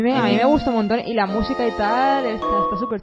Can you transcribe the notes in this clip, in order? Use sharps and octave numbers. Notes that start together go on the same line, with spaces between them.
A#3 D#4 B4 F5
F2 D#5
D#4 B4 E5 C#6